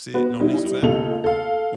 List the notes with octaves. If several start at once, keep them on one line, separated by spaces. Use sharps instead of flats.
B3 F#4 B4
G3 D#4 E4
C#2 C#3 A#3 A4 F7
A4 F5